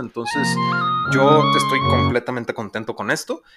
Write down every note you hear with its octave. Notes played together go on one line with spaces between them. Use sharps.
G#5
C3 F3 A#3 A#5
C6
F6
D#6
C#3 G#3 C#4 F6
D#6
C6
C#6
C6
F#2 C#3 F#3 A#3 C#6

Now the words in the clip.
Entonces, yo estoy completamente contento con esto.